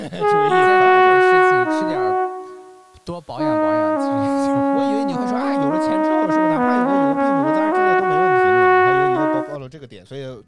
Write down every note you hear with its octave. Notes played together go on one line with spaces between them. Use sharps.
G#4
F#4
D#4
F#4
D#4
C#4
B3
C#4
D#4
D#4
B3
C#4
C#4
D#4
F#4
F#4
D#4